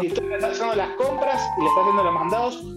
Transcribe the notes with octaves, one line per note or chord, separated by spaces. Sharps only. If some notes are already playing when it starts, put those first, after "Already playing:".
G4
G4
G4
G4
C5
A5
G5
A#5
A5
C6
A#5
C6
A#5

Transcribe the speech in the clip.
bien. Y le haciendo las compras y le está haciendo los mandados.